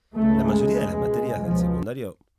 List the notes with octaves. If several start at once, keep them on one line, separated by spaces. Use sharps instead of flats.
C#2 C#3 A3
G#3
C#2 B2
C#2 B2 F3